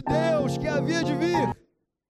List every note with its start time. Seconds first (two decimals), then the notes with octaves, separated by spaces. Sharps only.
0.06 C#3 F3 A#3 G5 A5
0.38 C#3 F3 A#3
0.70 C#3 F3 A#3
1.02 C#3 F3 A#3
1.34 B2 G3 G#5 A#5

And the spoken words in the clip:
Deus que havia de vir.